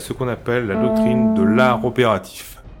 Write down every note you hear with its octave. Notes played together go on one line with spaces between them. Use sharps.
A3